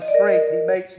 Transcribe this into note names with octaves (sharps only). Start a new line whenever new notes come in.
D#5
D5
A#4
D#5
A#4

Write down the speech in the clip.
strength. He makes